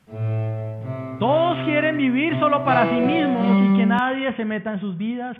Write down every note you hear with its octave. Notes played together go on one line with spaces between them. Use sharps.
A2
C3
C3
C3
E3
F#3
G3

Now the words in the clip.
Todos quieren vivir solo para sí mismos y que nadie se meta en sus vidas,